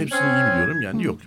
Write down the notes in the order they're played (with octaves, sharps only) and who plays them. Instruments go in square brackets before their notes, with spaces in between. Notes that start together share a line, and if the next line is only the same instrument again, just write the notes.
[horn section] C4 C#4 [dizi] G#6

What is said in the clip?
hepsini iyi biliyorum. Yani yok.